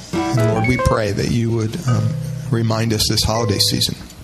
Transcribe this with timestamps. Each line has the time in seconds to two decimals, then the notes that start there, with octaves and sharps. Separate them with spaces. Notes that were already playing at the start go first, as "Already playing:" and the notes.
0.13 G3 E4 F#5
0.37 E4 G#4 B4 E5
0.52 A#1 C#5 G5
0.64 C#7
0.79 C5
1.88 B2 D#3 C5
3.35 G#2 B4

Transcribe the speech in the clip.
And Lord, we pray that you would um, remind us this holiday season